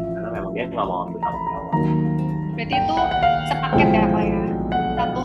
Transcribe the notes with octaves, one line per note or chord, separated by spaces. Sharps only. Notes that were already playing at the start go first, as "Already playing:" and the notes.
Already playing: A1 A2 F3 E5
A#5
B5
A#5
D#2 D#3 F#3 A#3 D#4 A#5
G5
F#5
F#5
F5
B1 A2 F3 G#3 C4 G5
F#5
F5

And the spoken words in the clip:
Karena memang dia nggak mau ambil tanggung jawab berarti itu sepaket ya pak ya? Satu